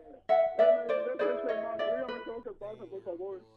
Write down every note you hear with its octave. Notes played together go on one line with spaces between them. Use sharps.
E5 F#5
D5 E5
C5 D5
E4 G#4 B4 C5 D5
C#5 D#5
D5 E5
B4